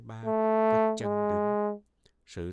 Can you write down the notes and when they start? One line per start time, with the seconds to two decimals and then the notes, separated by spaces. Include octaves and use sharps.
0.25 A3
1.02 G#3